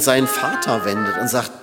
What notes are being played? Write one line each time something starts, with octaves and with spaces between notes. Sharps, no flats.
G#4
G5
F4
G#4
D#5
A4
F#5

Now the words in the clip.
seinen Vater wendet und sagt,